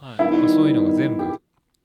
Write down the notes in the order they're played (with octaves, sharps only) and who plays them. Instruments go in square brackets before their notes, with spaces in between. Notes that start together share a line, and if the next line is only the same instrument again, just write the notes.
[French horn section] D#3 G3 B3 D#4 [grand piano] E4
[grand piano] G4